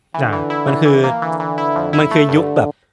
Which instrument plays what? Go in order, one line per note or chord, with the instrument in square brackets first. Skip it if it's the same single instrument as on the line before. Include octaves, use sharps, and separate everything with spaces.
[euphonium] D3 [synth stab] E3
[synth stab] E3
E4
E3
E3
A#3
[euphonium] D3 [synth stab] E3
[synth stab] E3
E4
F2
E4
A3
[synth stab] G2 [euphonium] D3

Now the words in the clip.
อ่ามันคือมันคือยุคแบบ